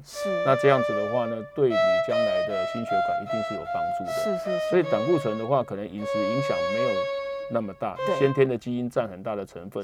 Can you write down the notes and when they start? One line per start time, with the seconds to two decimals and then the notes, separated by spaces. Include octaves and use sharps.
0.16 D5
1.72 E5
2.11 D#5
2.50 E5
2.89 F5
3.28 E5
3.67 F5
4.06 E5
4.45 D#5
4.84 C#5
6.02 C#5
7.97 C5